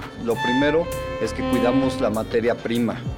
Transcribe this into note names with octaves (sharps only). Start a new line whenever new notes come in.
A5
C5
C4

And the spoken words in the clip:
Lo primero es que cuidamos la materia prima.